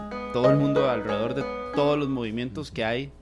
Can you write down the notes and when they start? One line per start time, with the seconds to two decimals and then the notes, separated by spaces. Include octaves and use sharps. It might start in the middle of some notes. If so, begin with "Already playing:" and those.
Already playing: G#3
0.11 B3
0.44 G#3 D#5
0.76 D#4 B4
1.09 G#3 C#5
1.41 B3
1.73 C#4